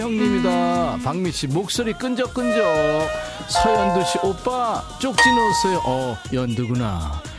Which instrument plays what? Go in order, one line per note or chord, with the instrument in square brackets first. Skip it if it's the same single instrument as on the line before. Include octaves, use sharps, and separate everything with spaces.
[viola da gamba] B3
[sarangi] D#5
[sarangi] C5 [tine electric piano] F5 A5
[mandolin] A#5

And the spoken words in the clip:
형님이다. 박미 씨 목소리 끈적끈적. 서연두 씨, 오빠 쪽지 넣었어요. 어 연두구나.